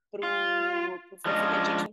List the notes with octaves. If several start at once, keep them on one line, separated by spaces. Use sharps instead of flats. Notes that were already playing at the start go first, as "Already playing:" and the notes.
F4
F3 G#3 C#4 D4 F4 D#5